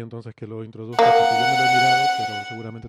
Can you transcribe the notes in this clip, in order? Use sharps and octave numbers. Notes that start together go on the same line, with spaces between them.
A#3 F#5